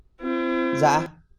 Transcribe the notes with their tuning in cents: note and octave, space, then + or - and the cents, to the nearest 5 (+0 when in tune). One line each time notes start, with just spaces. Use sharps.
C4 +0 E4 +45